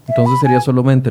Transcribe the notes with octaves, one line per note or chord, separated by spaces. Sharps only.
E5
B5
G#5